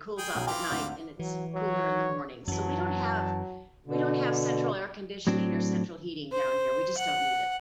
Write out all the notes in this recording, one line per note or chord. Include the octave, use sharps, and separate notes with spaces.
G#4 G5
B1
E3 F4 G5 D6
G#1 D2 G6
E3 F#3
F#3 C#5
F#2 E3 F#3 A5
B2 D3
A2 F#3 C4 D4
C5
F#5